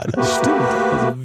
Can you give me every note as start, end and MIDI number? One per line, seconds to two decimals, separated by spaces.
0.17 1.09 57
0.17 1.09 58
0.17 1.09 66
0.17 1.09 67
0.17 1.09 71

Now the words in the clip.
das stimmt. Also